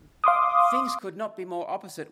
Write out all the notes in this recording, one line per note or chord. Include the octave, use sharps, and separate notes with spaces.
F5 C6 D6 D#6